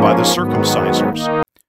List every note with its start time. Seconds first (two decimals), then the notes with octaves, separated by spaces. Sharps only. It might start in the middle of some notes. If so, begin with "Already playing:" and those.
Already playing: G#2 F3 A#3 C#4
0.32 G#2 D#3 F#3 B3
1.09 D#3 A#3 D#4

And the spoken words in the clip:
by the circumcisers.